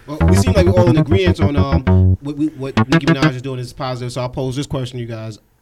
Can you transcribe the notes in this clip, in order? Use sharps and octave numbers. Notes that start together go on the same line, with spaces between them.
E2
F#2
G2
F#2
E2
G2
A2
B2
D#3
G2
F#2
G2
F#2
E2
F#2
A2
E3
E3
D#3